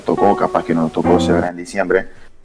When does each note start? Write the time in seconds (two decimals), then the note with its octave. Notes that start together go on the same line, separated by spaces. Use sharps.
0.18 F#4
1.04 F2 B3 E4 C5 C#5 G5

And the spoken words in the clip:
tocó, capaz que no lo tocó, se verá en diciembre,